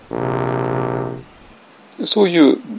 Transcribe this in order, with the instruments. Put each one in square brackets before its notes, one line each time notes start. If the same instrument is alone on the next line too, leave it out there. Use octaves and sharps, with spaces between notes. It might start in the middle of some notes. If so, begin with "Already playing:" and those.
[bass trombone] A#1 [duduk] C3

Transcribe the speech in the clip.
そういう